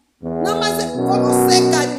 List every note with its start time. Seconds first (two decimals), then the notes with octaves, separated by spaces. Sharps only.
0.23 E2
0.96 F#2 B2